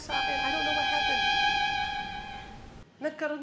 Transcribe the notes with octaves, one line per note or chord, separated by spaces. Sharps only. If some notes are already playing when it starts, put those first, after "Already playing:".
G5 G#5